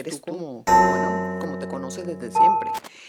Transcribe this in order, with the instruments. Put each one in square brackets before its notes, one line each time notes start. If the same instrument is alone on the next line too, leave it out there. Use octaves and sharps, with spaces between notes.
[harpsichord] F#2 C4 [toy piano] F4 A#4 A5
[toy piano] A#4 A5